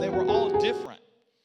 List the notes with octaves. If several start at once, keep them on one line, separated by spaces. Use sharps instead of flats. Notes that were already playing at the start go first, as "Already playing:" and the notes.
Already playing: E3 G3 B3
F#4
G#4
G4
G#4